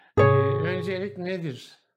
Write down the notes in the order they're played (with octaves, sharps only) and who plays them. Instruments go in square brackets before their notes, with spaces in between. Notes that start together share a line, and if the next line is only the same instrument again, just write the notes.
[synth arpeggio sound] G#2 C3 [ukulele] G#4 C#5